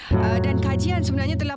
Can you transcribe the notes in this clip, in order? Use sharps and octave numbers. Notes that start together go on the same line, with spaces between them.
F2 A2 F#3